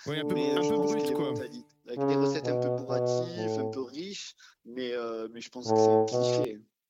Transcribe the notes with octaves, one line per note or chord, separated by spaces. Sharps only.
D3
C#3
B2
B2
A2
A2
B2